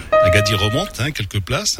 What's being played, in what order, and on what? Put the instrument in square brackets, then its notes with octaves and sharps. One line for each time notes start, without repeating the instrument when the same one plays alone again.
[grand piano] D#5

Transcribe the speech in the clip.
Agadir remonte hein, quelques places.